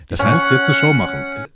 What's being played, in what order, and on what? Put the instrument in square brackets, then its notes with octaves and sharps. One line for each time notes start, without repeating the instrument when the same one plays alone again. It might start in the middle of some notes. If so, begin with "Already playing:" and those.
[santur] C#4 [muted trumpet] F#5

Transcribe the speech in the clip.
Das ich heißt- muss jetzt eine Show machen.